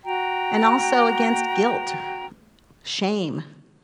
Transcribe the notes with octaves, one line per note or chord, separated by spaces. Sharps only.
F#4 G5 A#5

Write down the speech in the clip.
and also against guilt, shame,